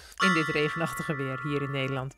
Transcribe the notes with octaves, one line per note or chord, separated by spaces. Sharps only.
C#6 D6 E6 F6 A6 B6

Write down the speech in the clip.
in dit regenachtige weer hier in Nederland.